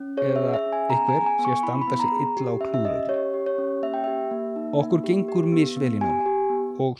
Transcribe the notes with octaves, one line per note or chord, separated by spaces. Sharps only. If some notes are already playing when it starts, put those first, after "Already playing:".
Already playing: C#4
G#4 C#5
E5
G#4
E5
C#4
G#5
B3 A#5
G#5
G#4
G#5
B3
C#6
E4 B5
B5
B3
A#5
G#4
G4
C#4 E5
E5
C#4 D#5
G4 C#5
G4
C#5
C#4
A#3 E5
G5
G4 E5
A#3
D#4
A#3
G4
G4
B3
B3
G4 G#5
G4
B3